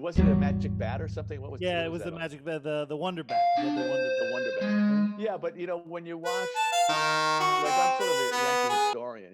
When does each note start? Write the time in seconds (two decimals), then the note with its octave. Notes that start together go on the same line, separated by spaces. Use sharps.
0.15 G#1 E2 F#3 G3
3.30 F5
3.57 D4
3.77 C5
4.61 G#3
6.25 B4
6.55 A5
6.72 F5
6.89 D#3
7.40 F#4
7.64 C4
7.99 B4
8.31 B3
8.69 G#4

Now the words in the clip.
Was it a magic bat or something? What was? yeah, what it was the on? magic bat, the the Wonder Bat. He had the Wonder bat. The Wonder Bat. Oh, Yeah, but you know, when you watch, like I'm sort of a Yankee historian.